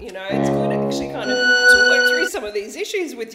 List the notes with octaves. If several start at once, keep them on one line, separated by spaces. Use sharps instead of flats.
C#2
B3 F#6